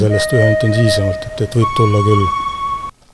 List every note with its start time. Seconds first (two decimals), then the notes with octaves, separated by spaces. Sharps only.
0.08 D#5
1.62 C#6